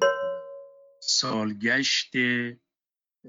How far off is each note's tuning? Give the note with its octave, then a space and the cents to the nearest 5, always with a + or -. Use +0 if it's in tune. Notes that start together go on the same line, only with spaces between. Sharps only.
A#4 +25 C#5 +0 C6 -20